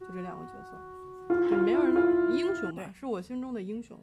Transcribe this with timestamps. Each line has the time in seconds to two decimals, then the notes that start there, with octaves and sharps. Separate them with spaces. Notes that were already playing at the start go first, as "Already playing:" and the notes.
Already playing: F#4
1.30 F4
1.52 F4
1.74 E4
1.96 F4